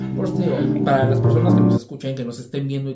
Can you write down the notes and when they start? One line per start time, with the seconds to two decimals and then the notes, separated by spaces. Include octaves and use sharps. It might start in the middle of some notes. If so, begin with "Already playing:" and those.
Already playing: C2
0.12 C3 D#3 G3
0.35 C2
0.57 C3 D#3 A3 D4
0.80 C2
1.02 A#2 G3
1.24 A#2
1.47 F#3 A3 D4 F#4